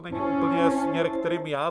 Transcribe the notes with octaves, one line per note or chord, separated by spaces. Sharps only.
C#4 E4 C5 A5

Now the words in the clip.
není úplně směr, kterým já